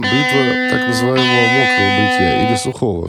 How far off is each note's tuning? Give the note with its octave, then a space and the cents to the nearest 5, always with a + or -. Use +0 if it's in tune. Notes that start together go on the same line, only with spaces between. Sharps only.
B3 +45
B3 +35